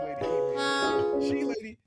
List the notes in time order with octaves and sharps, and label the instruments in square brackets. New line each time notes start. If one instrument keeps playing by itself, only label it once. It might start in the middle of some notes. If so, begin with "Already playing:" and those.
Already playing: [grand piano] C#5 F5
G#4 B4
[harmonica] C#4
[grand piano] F4 G#4
C#4